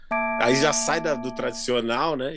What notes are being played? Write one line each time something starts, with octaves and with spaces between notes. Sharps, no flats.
A#3 E5 A5 D6 G#6 D7